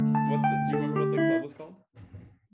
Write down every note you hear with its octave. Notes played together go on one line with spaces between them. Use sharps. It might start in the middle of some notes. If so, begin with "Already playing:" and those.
Already playing: D3 A3
A5
G5
A4
G4
E4